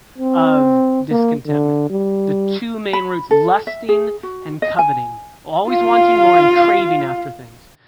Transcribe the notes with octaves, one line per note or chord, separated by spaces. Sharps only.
C4
A#3
D3
G3
B5
A4
E5
G#4
F#4
D#5
G#5
F4 F5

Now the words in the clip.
of discontentment. The two main roots lusting and coveting, always wanting more and craving after things.